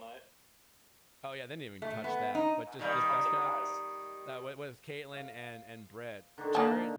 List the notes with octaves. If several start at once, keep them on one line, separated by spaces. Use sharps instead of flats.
A3
B3
D#4
D#3 G3
F5
D3 D#3 D4
A#3 A4 F5 A5